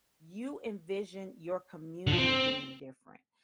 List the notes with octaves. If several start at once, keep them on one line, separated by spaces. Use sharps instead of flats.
D3
F3
C4